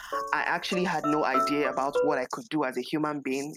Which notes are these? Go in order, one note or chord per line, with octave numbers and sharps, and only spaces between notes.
D4 A4 C#5 C#6
D5 D6
E5 E6
C#4 F#4 A4 C#5 E5 E6
D5 D6
B4 B5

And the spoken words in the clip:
I actually had no idea about what I could do as a human being.